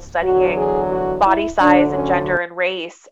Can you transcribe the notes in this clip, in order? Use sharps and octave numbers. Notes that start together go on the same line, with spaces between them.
E2 D3 F#3 F#4
G#4
F#4
E4
D2 D3 F#3 D4
C#4